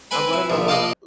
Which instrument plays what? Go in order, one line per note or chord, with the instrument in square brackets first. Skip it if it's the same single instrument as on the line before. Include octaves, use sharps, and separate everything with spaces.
[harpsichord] C4 B4 G5 G#5 B5
E4
A#1 F3
D5 D#5 F5 G5 A5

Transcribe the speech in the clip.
agora não, agora